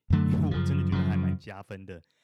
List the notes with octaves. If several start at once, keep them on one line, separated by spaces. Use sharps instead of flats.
F#2 D3 F#3 A3
F#2 C#3 F3
F#2 C#3 F3